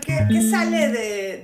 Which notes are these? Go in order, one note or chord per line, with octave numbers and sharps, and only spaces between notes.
C#3
G#2
A3
A3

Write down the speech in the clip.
qué, qué sale de,